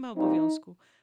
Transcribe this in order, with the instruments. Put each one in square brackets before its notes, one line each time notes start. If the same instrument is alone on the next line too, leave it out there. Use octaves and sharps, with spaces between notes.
[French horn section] A#2 G3 C4 D#4